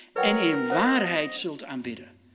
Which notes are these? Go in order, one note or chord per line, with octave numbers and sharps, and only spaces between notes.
F#3 A#4 B4 C#5 F#5 G5
C5 D#5 F#5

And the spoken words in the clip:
en in waarheid zult aanbidden.